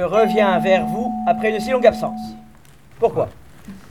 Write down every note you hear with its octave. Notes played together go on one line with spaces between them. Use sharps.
A3 F#5